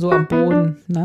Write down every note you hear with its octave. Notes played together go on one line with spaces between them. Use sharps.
F#4
B3
D4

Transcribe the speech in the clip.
so am Boden, na,